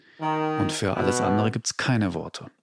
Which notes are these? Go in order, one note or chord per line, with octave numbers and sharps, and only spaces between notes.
D#3
B2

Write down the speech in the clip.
Und für alles andere gibt's keine Worte.